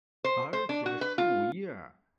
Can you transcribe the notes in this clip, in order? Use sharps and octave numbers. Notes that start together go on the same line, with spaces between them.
C5
C5
D4
F#4
B4
F4